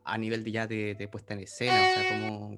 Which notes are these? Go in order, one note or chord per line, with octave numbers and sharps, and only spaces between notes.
F#4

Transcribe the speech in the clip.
nivel de ya de, puesta en escena? O sea, ¿cómo,